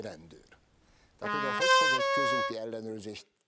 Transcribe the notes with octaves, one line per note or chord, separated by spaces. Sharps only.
G#3
C5
C#5